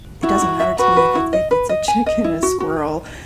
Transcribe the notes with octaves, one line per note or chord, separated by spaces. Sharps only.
E4 F#4
E4
E5
F#4 B4
B4
E4
D#5
B4
D#5
G#5
D#5
E4
F#4
F#4